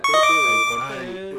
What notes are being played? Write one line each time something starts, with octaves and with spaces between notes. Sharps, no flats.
C#6
D#5
D6